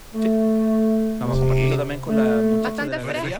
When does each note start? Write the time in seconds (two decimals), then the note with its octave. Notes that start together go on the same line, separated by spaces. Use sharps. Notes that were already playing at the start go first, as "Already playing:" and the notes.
0.13 A3
1.25 C3
2.08 A3